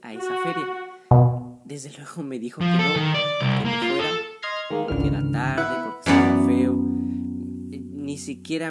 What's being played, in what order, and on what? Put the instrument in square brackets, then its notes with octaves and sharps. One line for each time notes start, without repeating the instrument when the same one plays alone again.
[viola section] F#4
[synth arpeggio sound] B2
[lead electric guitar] F3
A4
D#3
D5
C2
A#3
F4
A4
[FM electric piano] D#5 C6 F6 G#6 A#6 C7
D#3 G#3 A#3
G#1 C#2 D3 E3 F6
B3 E4 B4 F#5
[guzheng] F#2 E3 B3 D5